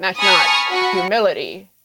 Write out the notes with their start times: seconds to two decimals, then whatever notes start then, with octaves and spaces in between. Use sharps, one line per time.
0.20 G#5 A5 B5 C#6 D#6 F6
0.69 F#4 B5 C#6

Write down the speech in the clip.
That's not humility.